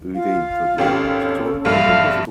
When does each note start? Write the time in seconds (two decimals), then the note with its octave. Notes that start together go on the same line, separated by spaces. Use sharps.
0.15 F4 F5
0.78 G#1 C#4 G4 A4 F5
1.65 A#1 G2 E5 F5